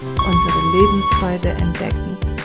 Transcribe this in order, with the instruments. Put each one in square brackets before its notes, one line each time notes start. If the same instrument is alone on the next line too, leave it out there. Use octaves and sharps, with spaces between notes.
[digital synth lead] C#6